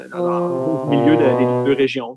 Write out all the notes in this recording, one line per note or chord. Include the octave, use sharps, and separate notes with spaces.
F3
C3
A#2
B2